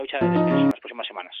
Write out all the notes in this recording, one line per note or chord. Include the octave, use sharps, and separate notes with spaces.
F3
D#4
C#3